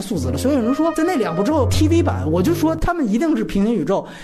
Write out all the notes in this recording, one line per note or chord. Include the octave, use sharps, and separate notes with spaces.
F2
D#5
F#2
G1